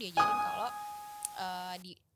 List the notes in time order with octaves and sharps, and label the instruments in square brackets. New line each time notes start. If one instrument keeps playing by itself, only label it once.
[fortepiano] G#5 D#6